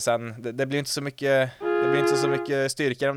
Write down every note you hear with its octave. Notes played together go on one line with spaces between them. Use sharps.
F4 G#4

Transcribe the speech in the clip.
Sen, det, det, blir inte så mycket, det blir inte så mycket styrka i de